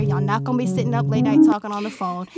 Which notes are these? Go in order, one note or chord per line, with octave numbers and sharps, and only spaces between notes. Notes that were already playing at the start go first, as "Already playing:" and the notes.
Already playing: C#3
F#3
C#3
C#3
C#3
B3
C#4
D#4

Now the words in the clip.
Y'all not gonna be sitting up late night talking on the phone.